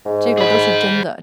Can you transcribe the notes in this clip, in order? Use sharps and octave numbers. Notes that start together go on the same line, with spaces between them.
G#2
G#4 B5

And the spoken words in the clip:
这个都是真的。